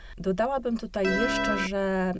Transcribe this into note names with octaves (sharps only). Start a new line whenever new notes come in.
C#2 B4 E5 G6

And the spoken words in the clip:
Dodałabym tutaj jeszcze, że